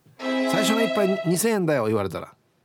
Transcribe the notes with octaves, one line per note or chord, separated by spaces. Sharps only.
C4 E4 G#4 E5